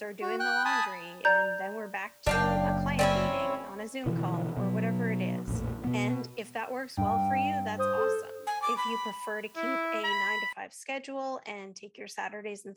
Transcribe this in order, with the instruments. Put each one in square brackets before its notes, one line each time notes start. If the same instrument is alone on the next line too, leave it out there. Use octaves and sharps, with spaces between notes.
[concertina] F#4
G5 F#6
G#5 A5 B5 D#6
[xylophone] D5 A#5 G6
[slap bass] F#1 [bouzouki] D4 F5 G5
[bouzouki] C4 C#4 E4 [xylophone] D5 G5
[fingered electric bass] B2 D3 E3 F3
B2 F#3
A#1 F2 A2
B2 B3
[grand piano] G2 [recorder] G5
[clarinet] C5 [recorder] D#6
[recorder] A4
G#5
D6
B5
[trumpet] E4
B5